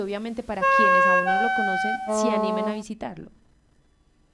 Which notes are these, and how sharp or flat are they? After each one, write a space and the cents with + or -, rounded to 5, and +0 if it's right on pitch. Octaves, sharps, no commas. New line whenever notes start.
C#5 -35
G5 -45
A3 -40